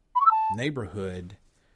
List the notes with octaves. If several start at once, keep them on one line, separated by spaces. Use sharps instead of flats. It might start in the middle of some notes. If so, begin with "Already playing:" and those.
B5
C#6
E6
A5